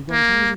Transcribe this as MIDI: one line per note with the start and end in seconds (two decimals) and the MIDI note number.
0.12 0.51 58